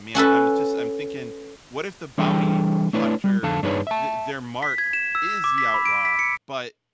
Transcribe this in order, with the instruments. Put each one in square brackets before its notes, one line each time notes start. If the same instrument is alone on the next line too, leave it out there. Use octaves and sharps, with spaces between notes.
[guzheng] C#4 F#4 A4 B4
[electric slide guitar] E3 G3 D4 G#4 A4 G5
A3 D4 E4 B4 C#5
G3
F2 D3 A4 F5 A5
G2 D4 D#4 G#4 B4 C#5
E5 A5
[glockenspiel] B6
G#6
E7
E6
D6
B6
B5
D7
B6
C#7